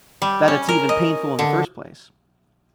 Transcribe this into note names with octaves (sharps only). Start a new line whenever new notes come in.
G3
C#4
A#4
D#5
D3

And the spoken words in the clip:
that it's even painful in the first place,